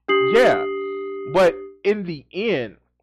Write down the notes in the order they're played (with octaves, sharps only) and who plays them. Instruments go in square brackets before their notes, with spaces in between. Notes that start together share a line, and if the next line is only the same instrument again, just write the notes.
[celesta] D4 G4 D#6 C7 F#7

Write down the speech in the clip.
Yeah, but in the end,